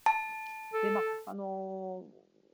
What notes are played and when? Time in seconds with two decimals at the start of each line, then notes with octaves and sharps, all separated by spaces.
0.06 A5
0.73 A4